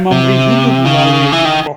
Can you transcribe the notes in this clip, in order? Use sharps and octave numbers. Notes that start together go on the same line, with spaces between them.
C3
C#3
E3
D#3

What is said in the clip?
memberi hidup melalui Roh